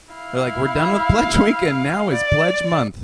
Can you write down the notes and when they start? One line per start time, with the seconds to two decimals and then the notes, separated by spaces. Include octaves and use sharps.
0.13 E4 F5
2.12 D5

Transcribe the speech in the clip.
They're like, we're done with pledge week, and now is pledge month.